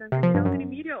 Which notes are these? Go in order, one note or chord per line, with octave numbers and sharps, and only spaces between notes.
C3
F3
G2
F#2